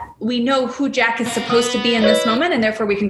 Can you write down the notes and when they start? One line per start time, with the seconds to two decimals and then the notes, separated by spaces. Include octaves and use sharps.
1.26 B3 F5
1.50 B3 D#6
2.02 E4 B4 C#5 D#5